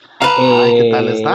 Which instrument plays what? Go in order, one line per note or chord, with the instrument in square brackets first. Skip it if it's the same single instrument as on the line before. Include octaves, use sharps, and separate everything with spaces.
[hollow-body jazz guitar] B4 F5 [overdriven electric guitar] A5 A#5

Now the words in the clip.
Ay, ¿qué tal está?